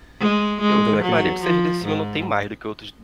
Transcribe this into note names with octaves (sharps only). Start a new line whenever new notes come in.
G#3
G#3
F#3
F3
G#2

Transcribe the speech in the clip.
Eu, eu reparei que jeito. o CG desse filme eu notei mais do que outros.